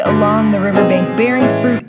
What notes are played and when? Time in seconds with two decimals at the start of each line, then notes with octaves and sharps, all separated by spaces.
0.05 G2 D3 F#3
0.72 B2 G#3 C4 D#4 G#4
1.39 A2 E3 G#3 C#4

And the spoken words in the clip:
along the riverbank, bearing fruit